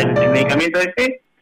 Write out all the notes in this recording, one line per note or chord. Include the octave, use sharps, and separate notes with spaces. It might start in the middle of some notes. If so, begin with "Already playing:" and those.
Already playing: C2 A#2 F3 G#3
D5